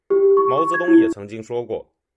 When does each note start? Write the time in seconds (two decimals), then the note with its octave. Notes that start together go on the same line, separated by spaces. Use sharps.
0.10 G4
0.37 C#6
0.58 C#6
0.74 G#6
0.88 E4